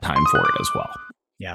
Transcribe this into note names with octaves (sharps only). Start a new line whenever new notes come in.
C6
D#6
F#6
D6